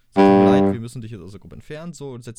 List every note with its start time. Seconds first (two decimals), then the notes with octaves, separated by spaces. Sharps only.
0.17 G2